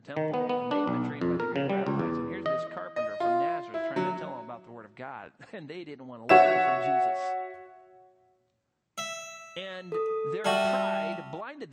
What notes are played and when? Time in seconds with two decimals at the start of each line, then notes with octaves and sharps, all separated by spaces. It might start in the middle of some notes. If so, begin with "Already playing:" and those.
0.17 D#3
0.34 B3
0.49 B3
0.71 D4
0.87 B1
1.21 F2
1.40 A#4
1.56 C#3
1.70 G3
1.86 C#2
1.99 E2
2.46 D#5
2.96 D#5
3.20 F4
3.74 E4
3.96 F#3
6.29 F#4 C#5 E5 E7
8.98 E5
9.92 A4 D#6
10.45 G3 F#4 E5 A5 F6